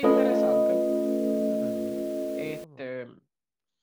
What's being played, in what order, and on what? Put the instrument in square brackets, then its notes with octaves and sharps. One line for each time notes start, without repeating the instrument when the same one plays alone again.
[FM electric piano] A3 C#4 F4 A4 B4 D#5